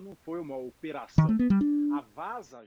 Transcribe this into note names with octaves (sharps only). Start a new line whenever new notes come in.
D#3
A3
B3
G3
D4